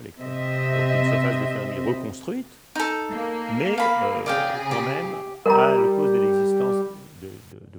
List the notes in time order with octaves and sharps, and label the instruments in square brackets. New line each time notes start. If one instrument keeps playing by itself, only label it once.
[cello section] C3 C4 D#5 E5
[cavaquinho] D#4 A4
[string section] A#3
[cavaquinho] F5 B5
[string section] C#3 G#4 [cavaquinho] D5 F5 G5
[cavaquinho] G4
[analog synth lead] G3 [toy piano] A#4 A#5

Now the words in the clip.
électronique. Donc une surface de Fermi reconstruite, mais euh, quand même à cause de l'existence de,